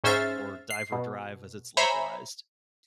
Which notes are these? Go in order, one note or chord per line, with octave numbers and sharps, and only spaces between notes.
G#2 C#4 C5 E5 F6 A6
C7
B2
C5 C#5 E5 G#5 A#5 B5